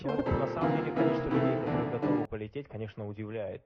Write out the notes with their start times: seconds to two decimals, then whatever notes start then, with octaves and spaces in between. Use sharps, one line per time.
0.09 C5
0.26 A#2 G3 C4 A4
0.61 D2 C3 E3 A#3 F4
0.96 C2 C3 E3 A#3 E4
1.31 C2 C3 E3 A3 C4 E4
1.66 E2 D3 A3 D4
2.02 D3 G3 D4